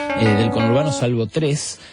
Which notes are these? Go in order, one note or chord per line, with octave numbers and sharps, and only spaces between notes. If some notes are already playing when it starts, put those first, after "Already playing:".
Already playing: D4
C#4
B3
C#4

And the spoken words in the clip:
eh, del conurbano, salvo tres.